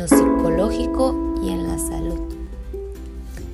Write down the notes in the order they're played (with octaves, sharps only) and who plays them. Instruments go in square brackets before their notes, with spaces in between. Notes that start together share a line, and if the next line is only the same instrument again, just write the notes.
[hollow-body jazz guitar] A#3 C#4 E4 G#4 B4 C5